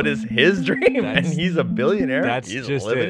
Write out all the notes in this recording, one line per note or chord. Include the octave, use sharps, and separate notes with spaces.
A3
A3
C4
C4
F3
F3
A3
C4